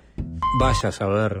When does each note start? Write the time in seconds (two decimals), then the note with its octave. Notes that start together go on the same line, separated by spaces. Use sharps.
0.18 E2
0.42 F#1 C6
0.60 G1